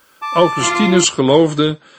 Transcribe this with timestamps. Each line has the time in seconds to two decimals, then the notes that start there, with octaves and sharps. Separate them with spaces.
0.22 A5 D6
0.60 F4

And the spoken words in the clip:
Augustinus geloofde